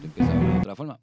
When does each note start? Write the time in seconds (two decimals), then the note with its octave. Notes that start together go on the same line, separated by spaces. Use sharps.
0.20 E2 B2 B3
0.41 F#3